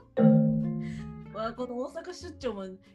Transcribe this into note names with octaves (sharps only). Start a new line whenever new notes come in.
D#3 E3 A3 A#4 C5